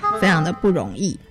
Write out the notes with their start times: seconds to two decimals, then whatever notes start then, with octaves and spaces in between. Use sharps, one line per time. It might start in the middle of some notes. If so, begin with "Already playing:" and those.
0.03 G#4
0.12 A3
0.21 C4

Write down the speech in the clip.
非常的不容易。